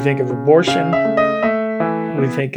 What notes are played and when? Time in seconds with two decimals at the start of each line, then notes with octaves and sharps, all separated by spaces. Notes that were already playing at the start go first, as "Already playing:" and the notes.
Already playing: C#3
0.30 C#3
0.67 C#3 F5
0.93 E5
1.05 A3
1.17 D#5
1.43 A3 E5
1.80 E3
2.18 B3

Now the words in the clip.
think of abortion, we think